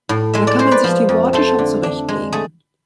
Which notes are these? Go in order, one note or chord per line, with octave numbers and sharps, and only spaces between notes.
A2
G#3 E5
D5
G#3 C5
B4 D5
F3
F2
A3 A4 C5
D3
D4
G#3
A3 G#4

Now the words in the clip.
Da kann man sich die Worte schon zurechtlegen,